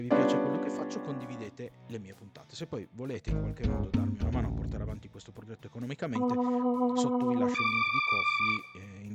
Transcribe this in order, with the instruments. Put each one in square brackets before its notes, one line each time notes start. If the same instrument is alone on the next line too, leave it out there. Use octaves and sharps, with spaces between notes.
[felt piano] G3 B3 C#4 D4 F4 D5
[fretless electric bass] G#1 D#3
G1 C#2 G#2 C#3
G2 A#3 C4
A1 D#2
A1 D2
[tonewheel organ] B3
D6